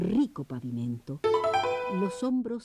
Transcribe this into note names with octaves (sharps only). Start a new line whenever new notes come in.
A4
B5
E5
G5
B4